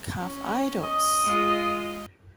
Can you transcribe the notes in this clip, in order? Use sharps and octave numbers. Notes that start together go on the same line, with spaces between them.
C#4
D#5
G#3 F4